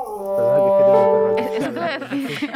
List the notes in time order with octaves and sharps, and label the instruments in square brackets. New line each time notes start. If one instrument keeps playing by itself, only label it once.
[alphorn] G3
[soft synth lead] A4